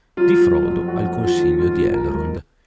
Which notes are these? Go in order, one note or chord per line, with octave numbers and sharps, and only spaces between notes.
F#3 F4
F#3
F2
F2 F#4
F#3
F4
D#3
G#2 F4
G#2
A#4
F#3